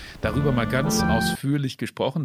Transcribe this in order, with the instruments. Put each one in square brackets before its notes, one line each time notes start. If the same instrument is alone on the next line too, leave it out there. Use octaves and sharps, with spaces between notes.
[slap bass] E2 [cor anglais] D4
[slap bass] G1 A3
[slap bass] C#3 [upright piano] F3 A3 [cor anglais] G3
[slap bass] D#2 D3 E3 [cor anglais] G5
[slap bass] D2 G2